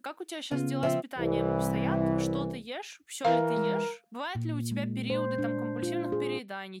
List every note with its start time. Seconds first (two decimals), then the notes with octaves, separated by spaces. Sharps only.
0.51 C#3 B3 F4
0.83 F3 C4 E5
1.17 C2 E3
3.25 E3 A#4 F5
4.35 A#2
4.71 G#3
5.10 C5
5.38 D4
5.83 F4
6.12 G#4